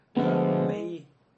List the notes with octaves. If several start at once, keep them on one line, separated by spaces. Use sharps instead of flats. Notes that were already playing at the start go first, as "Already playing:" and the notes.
D2 D3 F3 G#3 B3